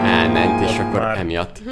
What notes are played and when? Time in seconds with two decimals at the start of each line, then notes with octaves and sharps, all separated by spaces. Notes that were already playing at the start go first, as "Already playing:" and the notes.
Already playing: G#2 F3 A#3 E4 G5
0.36 G#5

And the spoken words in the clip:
elment, és akkor már, emiatt...